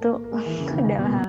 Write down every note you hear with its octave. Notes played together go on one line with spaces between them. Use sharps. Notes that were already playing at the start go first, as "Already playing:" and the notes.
Already playing: A#3
A#3
A#3
G#3
E3
C#3
D#3
C#3
B2
A#2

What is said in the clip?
tuh adalah